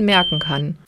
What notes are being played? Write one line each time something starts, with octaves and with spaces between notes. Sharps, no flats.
G7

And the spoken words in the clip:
merken kann.